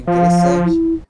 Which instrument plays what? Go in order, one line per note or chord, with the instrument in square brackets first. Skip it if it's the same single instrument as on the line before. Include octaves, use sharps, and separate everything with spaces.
[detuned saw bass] F3 [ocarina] F5
[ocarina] E4